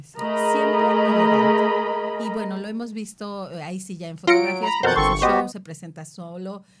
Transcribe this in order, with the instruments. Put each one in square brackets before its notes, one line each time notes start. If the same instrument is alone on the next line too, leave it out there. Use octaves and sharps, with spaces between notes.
[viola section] A3 G#4 A#4 D#5 A#5 B5
[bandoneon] F#3 [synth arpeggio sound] F4 A#6 C#7 [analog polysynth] D7
[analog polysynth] A#5 B5
[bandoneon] F2 B2 [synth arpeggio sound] A#4 C5 [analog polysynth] F#5 G6 A6
[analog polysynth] G1 C#6 [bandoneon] C4 A4 C6
[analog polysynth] B3 [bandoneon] F#4 G4 [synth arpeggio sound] C5 D#5